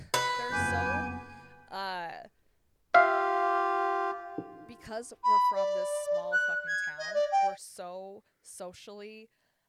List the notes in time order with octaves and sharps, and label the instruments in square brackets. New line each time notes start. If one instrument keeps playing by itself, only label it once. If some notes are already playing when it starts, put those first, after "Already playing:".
[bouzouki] B4
[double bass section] F#1 F2 B3 [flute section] G#5 D6 G6
[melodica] F4 G4 [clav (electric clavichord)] E5 F5
[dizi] B5
D5
F#6
G#6
D#5
D5
G5